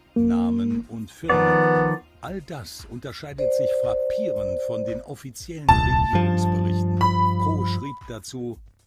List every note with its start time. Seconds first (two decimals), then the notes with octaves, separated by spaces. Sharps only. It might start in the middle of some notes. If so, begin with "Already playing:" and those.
0.16 A#3
1.29 D#3 F3 B3 D5
3.38 C5 D5
5.69 D#1 C2 A5
6.13 G2 F3
7.01 B5